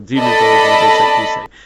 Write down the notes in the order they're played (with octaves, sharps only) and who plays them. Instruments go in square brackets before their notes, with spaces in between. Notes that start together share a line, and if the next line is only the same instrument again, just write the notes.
[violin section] A4 D5 D#5 A5 B5